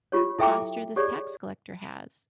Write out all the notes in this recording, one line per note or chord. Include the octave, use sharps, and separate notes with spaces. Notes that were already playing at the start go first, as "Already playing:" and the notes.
F4 G4 C#5
E4 A4 E5 G5 A#5 D6
G4 G#4 C#5 D5